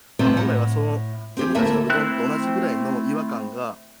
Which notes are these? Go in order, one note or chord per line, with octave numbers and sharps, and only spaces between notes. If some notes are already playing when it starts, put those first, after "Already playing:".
C3 G3 A3 B3 C4
A2 F#5
C4 G4 G#4
D2 A3 A#3 E4 G#4 E5
A3 C4 E4 F#6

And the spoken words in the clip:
まあ本来はその自分たちのうどんと同じぐらいの違和感が、